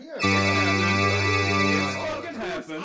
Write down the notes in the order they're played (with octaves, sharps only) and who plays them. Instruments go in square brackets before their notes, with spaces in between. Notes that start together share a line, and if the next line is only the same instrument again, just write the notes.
[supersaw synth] G2 D6 B6 C#7 D#7 E7